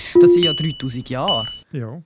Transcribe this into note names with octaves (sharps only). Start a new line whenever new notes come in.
F4
F#7
F#7